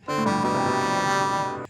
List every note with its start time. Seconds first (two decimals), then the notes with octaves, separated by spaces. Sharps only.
0.08 D3 C4
0.18 A2
0.26 G2 G3
0.44 B2 G3
0.54 C3
0.66 B2